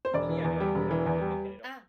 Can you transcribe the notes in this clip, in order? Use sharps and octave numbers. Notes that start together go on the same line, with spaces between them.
C5
E1 D5
E3
E2
G3
E1
E3
E2
G3